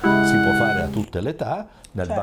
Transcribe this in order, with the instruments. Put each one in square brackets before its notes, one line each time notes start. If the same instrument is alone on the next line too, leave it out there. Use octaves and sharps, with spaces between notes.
[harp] C#3 G#3 G4 [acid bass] E4 [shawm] F#5